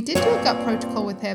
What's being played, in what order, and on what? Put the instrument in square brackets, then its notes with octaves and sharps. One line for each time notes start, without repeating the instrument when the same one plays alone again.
[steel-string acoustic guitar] G2 A#2 C4 [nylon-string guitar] C#5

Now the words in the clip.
did do a gut protocol with her,